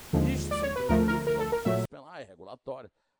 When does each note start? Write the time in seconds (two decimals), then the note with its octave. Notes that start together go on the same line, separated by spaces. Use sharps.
0.13 D#2 D3 F3 G#3
0.51 D5
0.63 C#5
0.76 B4
0.89 D2 D3 F3 A3 A#4
1.08 A#4
1.27 A#4
1.39 A4
1.52 A#4
1.65 A#2 F#3 A3 E5